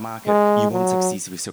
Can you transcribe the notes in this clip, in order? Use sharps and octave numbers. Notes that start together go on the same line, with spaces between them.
G#3
F#3